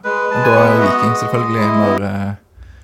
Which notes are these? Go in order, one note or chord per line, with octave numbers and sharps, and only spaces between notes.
G#3 B4
G#3 A5
G#5
B3 F#5
E5
F#4 D#5
G#3
G#3
E4
B3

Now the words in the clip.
Og da i Viking, selvfølgelig, når, eh,